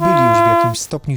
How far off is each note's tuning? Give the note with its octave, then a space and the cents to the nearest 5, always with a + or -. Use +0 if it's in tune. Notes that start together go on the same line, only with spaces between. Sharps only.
F4 -45